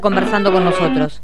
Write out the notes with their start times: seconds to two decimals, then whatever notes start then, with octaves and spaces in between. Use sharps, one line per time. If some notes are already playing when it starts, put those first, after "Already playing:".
0.13 G#2 B2
0.27 A4
0.48 F3 F#4
0.71 F#4 C#5
0.84 C4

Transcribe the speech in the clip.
conversando con nosotros.